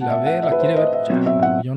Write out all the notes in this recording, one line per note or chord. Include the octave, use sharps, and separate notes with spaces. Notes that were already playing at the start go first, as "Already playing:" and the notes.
Already playing: A2 C4 F#5 A5
E5
F#5
E5
B4
C5
D#5
E5
B2 F#3 C4
E5
F#5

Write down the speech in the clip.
la ve, la quiere ver, pues ya hágalo. Yo